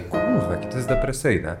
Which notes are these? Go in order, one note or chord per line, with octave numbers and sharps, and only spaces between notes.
G#1 G#2 F3 G#3 D#5
E5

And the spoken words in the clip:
Kurwa, jakie to jest depresyjne.